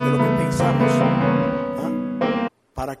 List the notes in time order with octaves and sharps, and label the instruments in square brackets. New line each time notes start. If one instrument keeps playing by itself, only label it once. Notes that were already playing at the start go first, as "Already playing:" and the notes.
Already playing: [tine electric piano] C#3 [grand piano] A3 B3
[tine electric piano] E3 G3 [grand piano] A3 B3
[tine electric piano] C#3 [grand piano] A#3 C4
[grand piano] A3 B3
[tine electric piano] E3 G3 [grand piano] A#3 C4
[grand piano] B3 C#4
[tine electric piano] D#3
G3 B3 D#4
[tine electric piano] D#3 [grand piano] A#3 C4